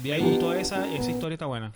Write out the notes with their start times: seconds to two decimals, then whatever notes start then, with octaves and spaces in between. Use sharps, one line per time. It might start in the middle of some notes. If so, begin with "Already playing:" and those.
0.20 B3 D4 D#4 F4 G4
0.75 C#4 D#4 F#4 A#4
0.97 A#2 B3 B4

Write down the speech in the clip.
De Me ahí... gustó esa, esa historia, está buena.